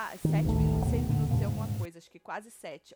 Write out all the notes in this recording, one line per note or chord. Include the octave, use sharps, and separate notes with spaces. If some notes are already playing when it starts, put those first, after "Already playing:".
D#3
A1 D2 D#3 A3
D#2 B2
A#2 D3
G2 A#2 C#3
G#2